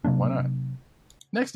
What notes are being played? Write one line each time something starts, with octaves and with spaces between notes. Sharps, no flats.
C3 F#3 A#3 D4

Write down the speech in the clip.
why not? Next